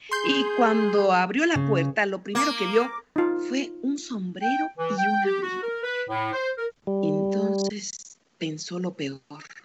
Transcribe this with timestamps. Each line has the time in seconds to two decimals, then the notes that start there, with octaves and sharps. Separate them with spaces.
0.12 G#4 C6 G6
1.55 C#3
2.35 A#3 D6
3.16 D#4 F4
4.42 G5
4.78 E3
4.98 G5
5.25 G4
5.43 F#4
5.63 A#4
5.83 B4
6.09 A2
6.33 C5
6.58 A#4
6.87 G3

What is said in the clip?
Y cuando abrió la puerta, lo primero que vio fue un sombrero y un abrigo. Entonces pensó lo peor.